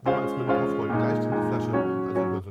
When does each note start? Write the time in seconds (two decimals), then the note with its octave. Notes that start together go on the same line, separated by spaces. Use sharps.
0.05 G#3 C#4 F4 C5 F5
0.47 G#3 C#4 F4 C5 F5
0.90 A#2 G#3 D#4
1.32 A#2 G#3 D#4
1.73 F#3 C#4 F#4 C#5
2.15 F#3 C#4 F#4 C#5